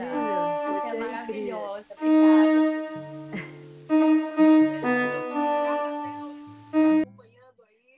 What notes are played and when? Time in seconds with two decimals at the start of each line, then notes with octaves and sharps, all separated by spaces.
0.11 D4
2.01 D#4
3.90 D#4
4.37 D#4
4.84 B3
5.31 D4
6.73 D#4